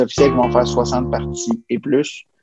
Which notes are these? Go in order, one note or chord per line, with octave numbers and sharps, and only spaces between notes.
A#1 E3 G4 C#6
D2 F4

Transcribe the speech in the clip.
officiels qui vont faire 60 parties et plus,